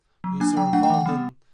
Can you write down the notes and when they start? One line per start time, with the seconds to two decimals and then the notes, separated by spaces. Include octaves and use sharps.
0.24 F#3
0.40 A#3 D4 G#5
0.57 F#3 G5
0.73 A3 D4 F#5
0.83 G5
0.90 E3 F#5
1.06 G3 B3